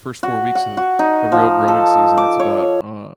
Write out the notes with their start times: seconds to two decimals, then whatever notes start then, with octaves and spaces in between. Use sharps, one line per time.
0.23 F#4
0.55 F#5
0.77 F#4
0.99 D#4
1.32 F3
1.68 A4
2.17 D6
2.40 C#5